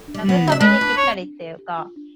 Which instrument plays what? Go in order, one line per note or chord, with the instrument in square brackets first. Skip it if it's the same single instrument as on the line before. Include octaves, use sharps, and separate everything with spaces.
[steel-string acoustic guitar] G3
B3
F#3 G#4 E5
[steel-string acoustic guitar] G#3 [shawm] B4
[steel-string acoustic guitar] D4
[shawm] C#5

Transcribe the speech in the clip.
慰めにぴったりっていうか、